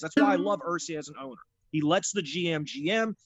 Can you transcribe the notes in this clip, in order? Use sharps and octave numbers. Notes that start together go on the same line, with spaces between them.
C#4 D4